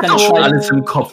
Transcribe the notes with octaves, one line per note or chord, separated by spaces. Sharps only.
G#3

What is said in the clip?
keine doch schon Zeit. alles im Kopf.